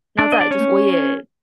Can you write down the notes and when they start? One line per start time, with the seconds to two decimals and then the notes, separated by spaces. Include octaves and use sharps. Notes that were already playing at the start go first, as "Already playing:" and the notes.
0.19 D4 D5
0.32 D#5
0.41 D5
0.51 C#4 C#5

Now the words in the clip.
那再来就是，我也